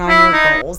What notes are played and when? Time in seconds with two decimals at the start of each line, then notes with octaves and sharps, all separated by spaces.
0.08 E4
0.33 D#4